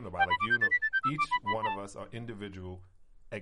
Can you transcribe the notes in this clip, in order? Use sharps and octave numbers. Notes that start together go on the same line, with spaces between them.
G5
B5
D6
G6
A6
B6
A6
G6
E6
D6
B5
B5
B5
A5